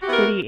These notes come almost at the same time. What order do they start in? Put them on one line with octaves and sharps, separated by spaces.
F#4 G4 E4 B3 A#4